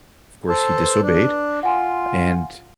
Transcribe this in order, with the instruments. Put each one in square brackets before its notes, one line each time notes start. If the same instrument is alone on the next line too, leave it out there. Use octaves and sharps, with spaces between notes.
[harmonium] A4 C5 A5
[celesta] B4
[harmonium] D4
[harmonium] F4 [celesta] F#5 G#5 C6